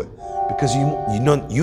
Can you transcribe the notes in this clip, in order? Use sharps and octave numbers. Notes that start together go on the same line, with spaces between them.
F#4 G4 D5 F5 G5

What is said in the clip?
it. Because you, you, know, you